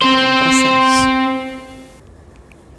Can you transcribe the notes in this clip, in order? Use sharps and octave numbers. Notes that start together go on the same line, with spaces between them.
C4 C5